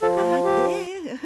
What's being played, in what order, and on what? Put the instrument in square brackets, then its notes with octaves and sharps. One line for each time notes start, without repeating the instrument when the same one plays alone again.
[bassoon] F3 [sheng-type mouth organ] A4
[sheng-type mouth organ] G4
F4
G4